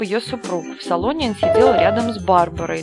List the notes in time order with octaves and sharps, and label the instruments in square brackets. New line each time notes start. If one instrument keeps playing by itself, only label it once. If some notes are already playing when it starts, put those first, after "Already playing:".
[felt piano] E5
A4
F5
E5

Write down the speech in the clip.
ее супруг. В салоне он сидел рядом с Барбарой,